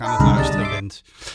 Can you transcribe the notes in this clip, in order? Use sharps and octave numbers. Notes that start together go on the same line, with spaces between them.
D#4 A4 B4
C2 G#2 D3 G#3 A#4
G3 D4 D#5 A5
E5 C6 D6